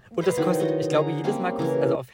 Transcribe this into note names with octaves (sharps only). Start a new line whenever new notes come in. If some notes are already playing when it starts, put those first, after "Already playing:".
B4 C5 D#5 F5
D#3 F#3 E4
D#3 F#4 D#5
D3 G#4 A#5
G3 A#3 C4 C#4
C#3 E3 A#4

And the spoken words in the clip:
Und das kostet, ich glaube, jedes Mal kostet, also auf